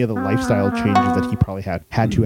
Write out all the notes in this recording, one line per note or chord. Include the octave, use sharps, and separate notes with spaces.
B3
C4
B3
B3
A#3
C4
B3 F#4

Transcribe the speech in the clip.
of the lifestyle changes that he probably had had to Mhm.